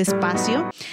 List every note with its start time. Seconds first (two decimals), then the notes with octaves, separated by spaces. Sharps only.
0.07 A2 G3
0.34 F#3 B3 D#4 F#4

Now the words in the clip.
espacio.